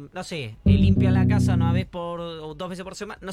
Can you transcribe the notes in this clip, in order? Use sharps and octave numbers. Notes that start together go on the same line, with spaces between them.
G1 F#2 G3
F#2 B2